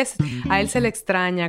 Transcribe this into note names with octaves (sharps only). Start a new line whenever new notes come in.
D3
B2
D#2 C#4
C2 C#3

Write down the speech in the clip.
es, a él se le extraña